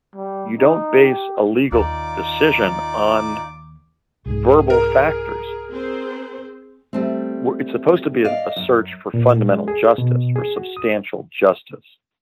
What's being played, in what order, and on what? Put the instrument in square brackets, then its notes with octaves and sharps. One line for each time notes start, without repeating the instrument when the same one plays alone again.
[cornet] G3
D#4
G4
[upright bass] D#2 [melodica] D#4 F4 D5 [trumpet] D6
[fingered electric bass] C2 G#2 [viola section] G#4
[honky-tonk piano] A#4
[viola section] C4 G#4 C5
[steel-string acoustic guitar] G3 A3 C4
D5 D#5 F5
F#2
[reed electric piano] A#2
G#3
G#4
B2
G#4
F#4
D#6